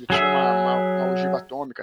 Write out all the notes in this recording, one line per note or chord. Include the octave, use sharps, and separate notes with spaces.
F#3 G#4 E5